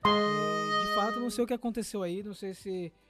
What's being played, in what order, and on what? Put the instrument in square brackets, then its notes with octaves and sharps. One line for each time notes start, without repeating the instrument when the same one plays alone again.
[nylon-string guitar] G#3 [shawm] D#5 [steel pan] C6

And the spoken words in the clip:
É, de fato, não sei o que aconteceu aí, não sei se